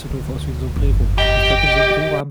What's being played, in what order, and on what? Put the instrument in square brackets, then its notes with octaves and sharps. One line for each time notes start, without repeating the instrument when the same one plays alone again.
[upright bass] D2
G1 F2
[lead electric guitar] G4 [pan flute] D#5